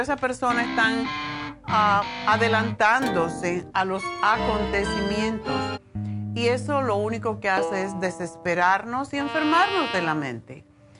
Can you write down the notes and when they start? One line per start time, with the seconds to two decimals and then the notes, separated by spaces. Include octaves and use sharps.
0.51 C4 E4
0.84 C4
1.06 D4 C6
1.69 G2 F3
2.03 B3 A#5
2.33 G#2
3.02 F1 D#3 A#3 C4 G4 G5
3.97 F4 C#6 C#7
4.35 C2 G2 D#4 A4 F5 B5
4.81 D2 F3 A3 E4 B5 G6
5.14 A4
5.46 G2 G#3 C4 A4 G#5 F6
5.95 G#2
7.57 E3
9.16 A#3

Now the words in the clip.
esa persona está ah, adelantándose a los acontecimientos y eso lo único que hace es desesperarnos y enfermarnos de la mente.